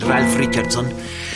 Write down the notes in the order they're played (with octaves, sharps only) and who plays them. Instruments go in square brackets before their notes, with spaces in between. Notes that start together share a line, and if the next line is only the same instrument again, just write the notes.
[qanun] E3 F3 A#3 [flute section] B4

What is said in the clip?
Ralph Richardson,